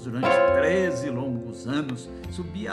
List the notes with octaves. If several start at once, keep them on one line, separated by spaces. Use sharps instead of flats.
C4 E4 F4 C#5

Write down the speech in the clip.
durante 13 longos anos, subia